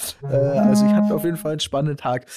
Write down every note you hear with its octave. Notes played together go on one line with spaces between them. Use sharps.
C#3
C3
D#3
G#3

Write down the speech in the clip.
äh, also ich hatte auf jeden Fall einen spannenden Tag.